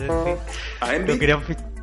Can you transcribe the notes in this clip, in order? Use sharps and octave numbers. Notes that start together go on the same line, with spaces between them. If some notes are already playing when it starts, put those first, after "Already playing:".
E3
F3